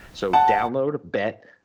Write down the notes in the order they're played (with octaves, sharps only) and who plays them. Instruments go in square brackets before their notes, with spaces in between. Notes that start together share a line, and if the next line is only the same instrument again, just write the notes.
[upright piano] F#5 A5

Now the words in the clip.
So, download, bet,